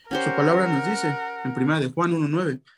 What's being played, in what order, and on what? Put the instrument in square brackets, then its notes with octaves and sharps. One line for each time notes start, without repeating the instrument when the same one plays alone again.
[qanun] C#4 G4 C5 [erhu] A#4 [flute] F#5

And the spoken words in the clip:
su palabra nos dice en primera de Juan 1.9,